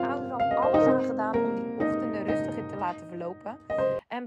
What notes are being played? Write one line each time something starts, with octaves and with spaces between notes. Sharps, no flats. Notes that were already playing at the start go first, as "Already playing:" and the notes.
Already playing: C4 F4 F5
F5
D#5
C5
D#4 D#5
A#4
C4 C5
A#3 A#4
D#4 D#5
D#4 D#5
D#5
C5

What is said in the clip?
ouder al alles aan gedaan om die ochtenden rustiger te laten verlopen? En